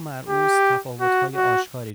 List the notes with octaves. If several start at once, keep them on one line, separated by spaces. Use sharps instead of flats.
G4
F#4
F#4